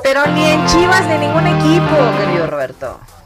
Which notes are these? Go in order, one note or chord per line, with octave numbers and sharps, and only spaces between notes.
F2 C3 F3 G4 A#4
C5 D#5
A#4 D5
A4 C5
A2 F3
D#2 D#3 G3
D2 D3 G3 F4 A4
D4 F4
C4 D#4
C4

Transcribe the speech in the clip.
Pero ni en Chivas ni ningún equipo, querido Roberto.